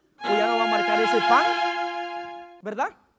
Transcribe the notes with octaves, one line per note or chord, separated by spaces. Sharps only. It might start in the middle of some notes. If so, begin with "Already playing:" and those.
F4 G#5